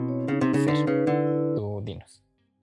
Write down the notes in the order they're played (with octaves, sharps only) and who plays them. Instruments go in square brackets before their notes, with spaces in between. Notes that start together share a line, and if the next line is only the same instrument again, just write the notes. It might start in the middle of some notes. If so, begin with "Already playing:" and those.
Already playing: [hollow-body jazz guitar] B2 [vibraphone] C4 E4
[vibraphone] C#5
[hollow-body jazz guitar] C#3 [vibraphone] D#4
[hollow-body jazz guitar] C3
[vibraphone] D#4
[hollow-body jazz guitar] C#3
[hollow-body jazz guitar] D3 [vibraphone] B4
[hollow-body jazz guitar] C#3 [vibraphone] B4
[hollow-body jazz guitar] D3 [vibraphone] E4
[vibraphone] E4